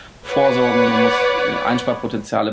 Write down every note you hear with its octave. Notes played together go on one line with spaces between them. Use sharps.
B4 C#5 D5 F#5